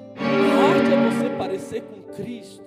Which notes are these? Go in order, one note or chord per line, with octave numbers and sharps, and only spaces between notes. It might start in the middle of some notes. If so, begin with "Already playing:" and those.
D3 G3 A#3 C#4 C#5